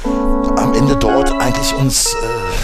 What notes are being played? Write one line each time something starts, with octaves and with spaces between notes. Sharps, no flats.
A3 B3 C#4
F4 G#4 F#5
E5 B5
A#4 E6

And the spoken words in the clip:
am Ende dort eigentlich uns äh,